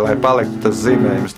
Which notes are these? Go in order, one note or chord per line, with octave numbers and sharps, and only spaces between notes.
C#3
B2
A2
A2
C#3
B2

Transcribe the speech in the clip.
lai paliktu tas zīmējums